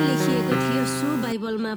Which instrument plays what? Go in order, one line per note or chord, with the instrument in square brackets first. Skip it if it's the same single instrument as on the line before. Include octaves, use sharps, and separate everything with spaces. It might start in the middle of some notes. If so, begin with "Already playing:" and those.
Already playing: [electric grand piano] D#3 F#3
F#3
C3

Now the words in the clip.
लेखिएको थियो सो बाइबलमा